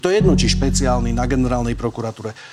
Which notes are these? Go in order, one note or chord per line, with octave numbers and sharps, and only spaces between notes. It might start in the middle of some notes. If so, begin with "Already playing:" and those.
F#1 D3 F#3